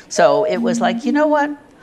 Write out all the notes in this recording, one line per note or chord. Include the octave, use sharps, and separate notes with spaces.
D#5
A#3
D4